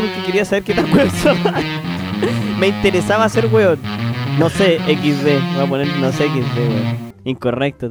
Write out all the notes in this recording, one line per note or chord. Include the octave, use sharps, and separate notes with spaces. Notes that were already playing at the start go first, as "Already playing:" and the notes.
Already playing: F#3
F3
D#3
F#2
F3
F3
D#3
F2
F#2
G#2
A#2
G#2
B2
A#2
G#2
G#2
A#2
B2
C#3
F3
F#3
F3
F#3
F3
F3
D#3
C#3
B2
C#3
A#2